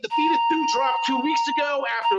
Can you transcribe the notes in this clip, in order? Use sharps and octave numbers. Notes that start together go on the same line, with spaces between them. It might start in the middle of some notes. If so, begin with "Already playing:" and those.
A#5
A#5